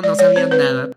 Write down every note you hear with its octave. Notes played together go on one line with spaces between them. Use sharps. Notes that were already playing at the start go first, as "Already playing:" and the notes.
G#3 D5
G#3 C#5
C4 C5
C4 B4
C4